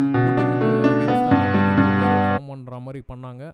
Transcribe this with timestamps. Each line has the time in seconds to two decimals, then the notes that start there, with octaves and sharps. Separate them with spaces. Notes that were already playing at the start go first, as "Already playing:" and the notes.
Already playing: C#3
0.14 B2
0.37 D4
0.61 A3
0.84 D4
1.08 B3
1.31 G2
1.54 G3
1.77 G2
2.01 B3